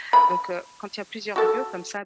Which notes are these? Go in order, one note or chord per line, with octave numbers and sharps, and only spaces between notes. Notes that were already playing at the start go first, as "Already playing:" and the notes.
B5
F#4 A4